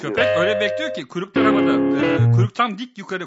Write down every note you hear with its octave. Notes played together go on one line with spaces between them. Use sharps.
C5 D#5
C#4 F4 G#4 C5
D4 E4 B4
A#2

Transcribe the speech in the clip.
Köpek öyle bekliyor ki kuyruklar havada. E, kuyruk tam dik yukarı.